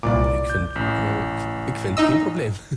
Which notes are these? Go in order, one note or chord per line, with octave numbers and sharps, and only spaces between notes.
C2 A#2 D5 D6
G6
A1
D#4 D#5 E6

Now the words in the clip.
Ik vind, eh, ik, vind geen probleem.